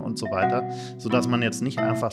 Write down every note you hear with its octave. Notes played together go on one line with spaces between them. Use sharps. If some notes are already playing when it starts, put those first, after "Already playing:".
Already playing: D3 F#3 B3 D4 F#4
E5
B2 G3 C4 F#4 F#5
A2 F#3 B3 E4
B2 A3 E4 E5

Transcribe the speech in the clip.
und so weiter, so dass man jetzt nicht einfach